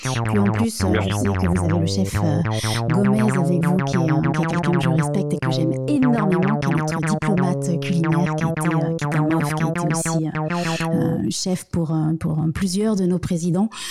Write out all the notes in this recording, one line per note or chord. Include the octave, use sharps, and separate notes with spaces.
C3
A#2
A2
G#2
A2
G#2
F#2
G2
G#2
G2
F#2
F2
F#2
G2
G#2
A2
A2
A#2
B2
C3
B2
C3
C#3
D3
C#3
C3
C#3
C#3
D#3
E3
F3
D3
C#3
C3
D3
C3
D3
D#3
E3
C#3
D3
C#3
D3
D#3
E3
E3
D#3
D#3
C#3
D#3
D3
D#3
E3
D#3
F3
E3
D3
E3
D#3
E3
D3
D#3
E3
F3
E3
E3
D#3
F3
E3
E3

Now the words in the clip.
Puis en plus, euh, je sais que vous avez le chef euh, Gomez avec vous, qui est, qui est quelqu'un que je respecte et que j'aime énormément, qui est notre diplomate culinaire, qui a été, euh, qui est un MOF, qui a été aussi euh, euh, chef pour euh, pour euh, plusieurs de nos présidents.